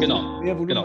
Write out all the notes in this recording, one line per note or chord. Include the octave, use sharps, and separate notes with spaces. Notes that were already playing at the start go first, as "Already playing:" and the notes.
Already playing: D#2 D#3 C4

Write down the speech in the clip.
Genau, mehr Volumen genau.